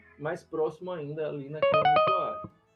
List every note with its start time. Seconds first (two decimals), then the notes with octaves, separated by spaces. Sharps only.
1.62 C#5
1.74 D#5
1.85 F#5
1.96 D#5
2.08 D#5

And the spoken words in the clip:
mais próximo ainda ali naquela microárea.